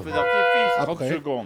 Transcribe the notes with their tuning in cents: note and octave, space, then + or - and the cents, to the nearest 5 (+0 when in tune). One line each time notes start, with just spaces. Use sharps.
B4 +0 F5 +0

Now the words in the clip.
feu d'artifice. 30 Après. secondes.